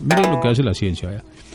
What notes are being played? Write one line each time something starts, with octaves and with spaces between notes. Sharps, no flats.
C3
G3
E3